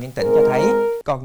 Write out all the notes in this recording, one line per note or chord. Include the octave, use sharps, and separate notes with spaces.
G#2 G#3 C4 A#4